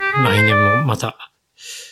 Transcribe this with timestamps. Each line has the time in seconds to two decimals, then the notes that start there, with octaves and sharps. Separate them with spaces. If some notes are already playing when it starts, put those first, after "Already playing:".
0.01 G4
0.13 G#4
0.25 A#4
0.37 C5
0.50 D5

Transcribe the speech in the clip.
来年もまた